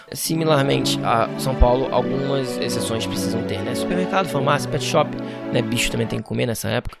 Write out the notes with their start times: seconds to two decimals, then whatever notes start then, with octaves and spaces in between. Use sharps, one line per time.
0.22 C#3 G3 C#4 E4
1.02 D3 A3 E4 G4 D5
1.80 F#3 B3 F#4 B4 D5
2.60 G2 F#3 C#4 E4 B4
3.39 A3 C#4 F#4 A4 C#5
4.18 B2 G3 B3
4.97 A3 C#4 E4
5.76 F#3 A3 D4 F#4